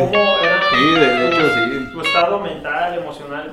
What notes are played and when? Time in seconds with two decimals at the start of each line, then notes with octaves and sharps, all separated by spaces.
0.15 C#5
0.43 D5
0.62 D5
0.74 D#5
0.96 F5
1.17 E5
1.32 E5
1.40 F5
2.06 C#5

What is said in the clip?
cómo eran Sí, de- de tus- hecho, sí. tu estado mental, emocional.